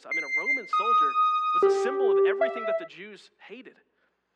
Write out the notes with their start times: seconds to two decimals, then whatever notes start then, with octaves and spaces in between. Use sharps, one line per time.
0.11 C7
0.73 D#6
1.63 G4
2.41 E5